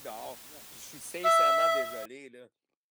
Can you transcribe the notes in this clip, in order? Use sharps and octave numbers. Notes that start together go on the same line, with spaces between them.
E5 E6